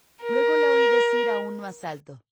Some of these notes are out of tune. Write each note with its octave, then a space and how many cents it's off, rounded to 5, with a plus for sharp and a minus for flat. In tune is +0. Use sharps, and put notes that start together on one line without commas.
A#4 +25